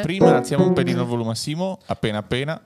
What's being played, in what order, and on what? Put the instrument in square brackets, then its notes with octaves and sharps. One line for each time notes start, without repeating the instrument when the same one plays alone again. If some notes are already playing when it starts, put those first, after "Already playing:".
[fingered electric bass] E3 [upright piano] A#3 C#4 F#4 B4
[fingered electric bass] F3 [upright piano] F#3